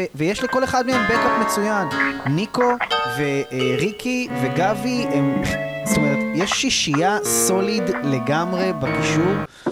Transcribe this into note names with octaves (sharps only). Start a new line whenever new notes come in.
C5
G#3 F4
A3 C#4 D#4 F#4 C#5
A#5
G#3 C#4 F#4
A#4 D5 F#5 A5 D#6 G6
G#4 A4 C#7 E7
C#3 B3
D3 C#4
E5
A3 C5
G#4
A#2 A#4
B3 D5
A3
A1 D#3 E4 C#7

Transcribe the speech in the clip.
ויש לכל אחד מהם בקאפ מצוין. ניקו וריקי וגבי הם... זאת אומרת, יש שישייה סוליד לגמרי בקישור.